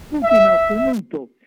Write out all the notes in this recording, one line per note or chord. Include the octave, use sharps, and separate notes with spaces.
E5